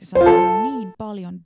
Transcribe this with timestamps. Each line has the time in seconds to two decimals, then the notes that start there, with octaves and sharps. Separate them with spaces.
0.15 C5
0.21 F4
0.26 A4